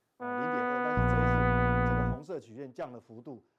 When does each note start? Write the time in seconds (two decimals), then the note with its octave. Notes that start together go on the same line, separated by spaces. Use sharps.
0.22 B3
0.97 A#1